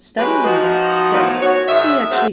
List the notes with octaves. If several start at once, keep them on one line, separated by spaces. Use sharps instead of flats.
F#3 G#3 G4 B4
F3 D#4 F#4
A2 D#3 F3 F#3 B3 D#4
F#4 C#5
G#2 D#3 D#5 E5
G#2 F#3 C4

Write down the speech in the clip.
studying that that you actually